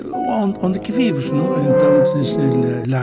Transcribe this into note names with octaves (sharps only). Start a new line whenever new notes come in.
F#5
G#1 G#2
E3 B4
D#3 G3 B3 C4
D3 F#3 C5
B2 E3 A3 E4 G#4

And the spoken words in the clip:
onde, onde que vives, não? Então la